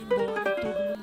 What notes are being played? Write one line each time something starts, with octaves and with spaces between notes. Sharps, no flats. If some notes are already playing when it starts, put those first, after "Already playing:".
B4
A#4
A4
G#4
G4 D5
F4
F#4
D5